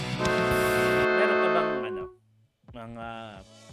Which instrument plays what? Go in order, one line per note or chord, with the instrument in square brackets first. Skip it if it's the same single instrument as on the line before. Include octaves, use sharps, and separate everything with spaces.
[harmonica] A3 D#4 C5 [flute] F#4